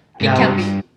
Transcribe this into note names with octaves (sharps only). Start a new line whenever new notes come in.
G#2
G2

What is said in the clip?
it can it's be.